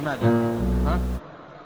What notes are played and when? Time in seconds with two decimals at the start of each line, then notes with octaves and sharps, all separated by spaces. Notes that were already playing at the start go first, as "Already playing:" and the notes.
0.21 A#2
0.55 B1